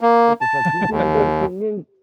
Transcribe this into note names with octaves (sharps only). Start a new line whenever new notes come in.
A#3
A5
D#2